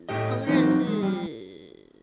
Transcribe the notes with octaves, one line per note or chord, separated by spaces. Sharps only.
A2 A3 G4 D#5
E3 F#3 A#3 C4 D#4
G#3
G3